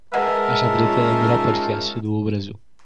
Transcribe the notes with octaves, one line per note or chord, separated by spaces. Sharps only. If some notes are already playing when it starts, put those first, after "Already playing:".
G#3 A#4 B4 D#5 E5 F#5 A5
C#4 D#4 F4